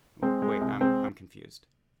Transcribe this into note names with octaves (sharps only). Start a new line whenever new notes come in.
G#3 C4
G#3
C2
G#3 C4